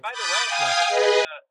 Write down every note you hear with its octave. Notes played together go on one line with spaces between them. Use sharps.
B5 D6 D#6 F#6 G6 A6
F5 G5 G#5 D#6
G#4 B4 D#5